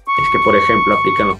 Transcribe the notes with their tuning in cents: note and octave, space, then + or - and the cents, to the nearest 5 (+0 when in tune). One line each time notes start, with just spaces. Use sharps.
C#6 +0